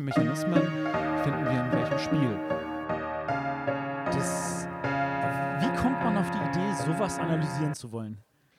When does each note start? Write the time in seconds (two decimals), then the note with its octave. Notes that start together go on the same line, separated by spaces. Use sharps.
0.11 F5
0.16 D#3 D#5
0.55 D#3 C#5
0.86 F5
0.94 D#2 D#5
1.20 D#5
1.33 D#2
1.46 D#5
1.72 D#3 C#5
1.82 D#5
1.91 C#5
2.11 D#3
2.50 D#2 C#5
2.89 D#2 D#5
3.28 C#3 F5
3.67 C#3 C#5
4.06 F2 D#5
4.45 F2
4.84 C#3 F5
5.23 C#3
5.63 F2
6.01 F2
6.41 C#3
6.79 C#3
7.19 F2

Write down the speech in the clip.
Mechanismen finden wir in welchem Spiel. Das, wie kommt man auf die Idee, sowas analysieren zu wollen?